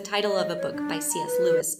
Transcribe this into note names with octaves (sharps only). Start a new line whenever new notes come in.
D#5
C#5
D4
A#5
B4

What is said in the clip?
title of a book by C.S. Lewis